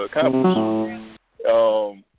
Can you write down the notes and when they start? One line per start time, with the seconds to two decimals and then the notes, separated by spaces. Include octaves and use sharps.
0.22 C3
0.33 C3
0.44 F#3
0.55 A2